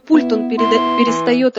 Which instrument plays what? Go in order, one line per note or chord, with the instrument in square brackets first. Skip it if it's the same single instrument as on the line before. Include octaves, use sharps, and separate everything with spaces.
[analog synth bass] B3 [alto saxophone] E4
[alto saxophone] E4 [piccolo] C6
[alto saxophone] E3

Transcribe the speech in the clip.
пульт, он перестает